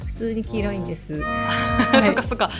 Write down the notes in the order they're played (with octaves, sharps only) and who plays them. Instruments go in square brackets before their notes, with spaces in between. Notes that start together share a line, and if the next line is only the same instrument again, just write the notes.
[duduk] A#2
[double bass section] G#1 [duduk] A#3 [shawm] D#5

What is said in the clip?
普通に黄色いんです。あはいそっかそっか。